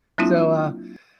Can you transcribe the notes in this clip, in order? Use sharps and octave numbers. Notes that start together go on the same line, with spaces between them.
F#3 A#3 C4 D4 E4 F4